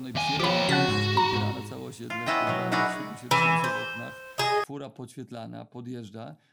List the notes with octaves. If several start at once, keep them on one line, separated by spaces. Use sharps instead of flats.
D#2 G#5
F3 G4 C#5 B5 D6
C#3 F#4 F#5 A5 B6
G#2
A#5
G#2
F4
B3 C#4 E4 D#5 G5
B2 F#3
D#4 E4 F#4 G#4 A#4 D5
E3
C5
G#4 D#5